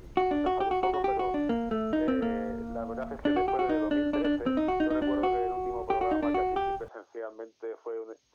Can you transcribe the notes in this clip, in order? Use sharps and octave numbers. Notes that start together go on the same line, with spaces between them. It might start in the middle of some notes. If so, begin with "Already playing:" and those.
F#4
D4
F#4
G4
F#4
F#4
F#4
G4
F#4
D4
A#3
A3
D#4
C4
A#3
D4
F#4
G4
F#4
D#4
D4
D4
D4
C4
D#4
F#4
D#4
D#4
D4
F#4
G4
F#4
D#4
D4
F#4
G4